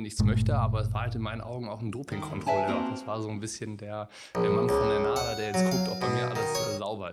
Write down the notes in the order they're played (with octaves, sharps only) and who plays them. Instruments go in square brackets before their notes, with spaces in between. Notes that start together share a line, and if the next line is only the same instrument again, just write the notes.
[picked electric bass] G1 A#2 G#3 A3
[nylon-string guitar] D2 D#3
D#2
A#4 B4 D5 E5 G#5 A5
A#3 C4 D4 F#4 A#4
[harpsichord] A#1
C#2
F#5
F#3
F5
B2
D#3
C#5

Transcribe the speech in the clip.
nichts möchte, aber es war halt in meinen Augen auch ein Dopingkontrolleur. Das war so ein bisschen der, der Mann von der NADA, der jetzt guckt, ob bei mir alles äh, sauber